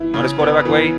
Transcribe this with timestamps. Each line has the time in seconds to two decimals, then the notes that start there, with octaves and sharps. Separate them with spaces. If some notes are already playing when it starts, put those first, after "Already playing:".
Already playing: E3 E4
0.14 C#3
0.40 B3
0.65 E3